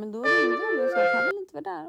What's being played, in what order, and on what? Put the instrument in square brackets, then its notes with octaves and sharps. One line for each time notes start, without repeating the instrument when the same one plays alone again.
[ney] A4 [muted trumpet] D5
[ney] F4
A4
C5
[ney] C5 [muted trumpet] F5